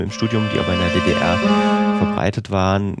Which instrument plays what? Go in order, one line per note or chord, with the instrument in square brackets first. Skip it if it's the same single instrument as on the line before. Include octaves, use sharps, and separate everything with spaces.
[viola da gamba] A3 C5 D5
[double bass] G#3